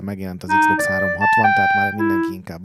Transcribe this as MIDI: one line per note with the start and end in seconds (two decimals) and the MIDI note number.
0.50 0.74 63
0.79 1.14 74
1.21 1.40 81
1.44 1.90 79
1.99 2.29 64